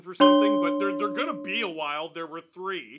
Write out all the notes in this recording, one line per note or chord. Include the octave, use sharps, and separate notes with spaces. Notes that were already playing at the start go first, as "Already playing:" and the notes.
D4 C#5 C6 G7